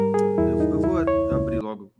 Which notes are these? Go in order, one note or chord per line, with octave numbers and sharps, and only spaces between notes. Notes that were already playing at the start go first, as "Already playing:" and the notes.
Already playing: G#2 G3 A#4
G#4
E2 E4
D#4
C#2 E4
C#5
C#2